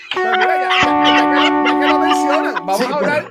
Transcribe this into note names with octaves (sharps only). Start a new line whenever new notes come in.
F#4
D4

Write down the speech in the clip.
Pues mira, ya, ya, pues ya que, lo, ya que lo mencionan, vamos a hablar,